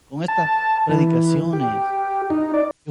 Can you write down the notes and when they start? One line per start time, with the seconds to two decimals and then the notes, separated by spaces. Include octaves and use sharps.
0.28 A5
0.89 E3
1.53 G4
2.30 D#4
2.54 D5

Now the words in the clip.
con estas predicaciones? Que